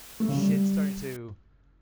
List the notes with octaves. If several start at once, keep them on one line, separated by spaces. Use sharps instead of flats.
A3
C#3
G3